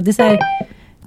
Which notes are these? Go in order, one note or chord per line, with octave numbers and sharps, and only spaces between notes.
B4
D#5
G5